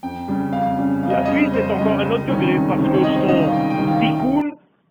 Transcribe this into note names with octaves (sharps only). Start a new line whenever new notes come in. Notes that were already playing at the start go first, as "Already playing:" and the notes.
F2 G5
C#3 G3 C#4
F2 F5
C#3 G3 C#4
F2 F5
D#5
C#5
C#3 G3 C#4 D#5
F2 C5
C#3 G3 C#4 D#5
C#2
C3 D#3 G3 C#4
C#2
C3 D#3 G3 C#4
C5
C#5
C#2 D#5
C5
C3 D#3 G3 C#4 D#5
F5
C#2 G5
G5
C3 D#3 G3 C#4
F5
C2 G5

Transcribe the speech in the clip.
La fille, c'est encore un autre degré parce que son tikkun,